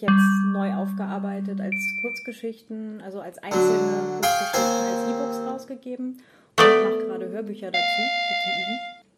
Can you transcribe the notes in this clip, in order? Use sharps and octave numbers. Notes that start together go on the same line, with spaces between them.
G3
D7
D3 F#3
G#4 F5 G5 G#5 C6 C#6
D#2 C4 C5 G#5
A3 B3 D5
F5